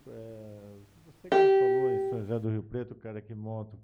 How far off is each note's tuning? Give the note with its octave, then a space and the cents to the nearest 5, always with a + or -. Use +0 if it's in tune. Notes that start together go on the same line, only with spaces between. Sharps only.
G4 -15